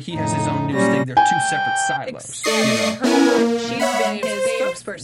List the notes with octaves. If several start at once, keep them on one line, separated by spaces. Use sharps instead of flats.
F2 A2 D#4
A#2 F#3 G3 C#4 A#6
G5 G#5
A3 D5 D#5 C#6 D#6 C7
B3 C#4 E4 A#4 G#5
A#3
C#5 E5 F#5 B5
C5